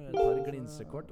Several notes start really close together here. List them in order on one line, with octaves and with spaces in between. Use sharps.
G4 F5 A4